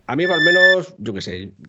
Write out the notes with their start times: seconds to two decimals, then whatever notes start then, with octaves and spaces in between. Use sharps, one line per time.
0.18 A6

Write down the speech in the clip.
A mí, al menos, yo qué sé,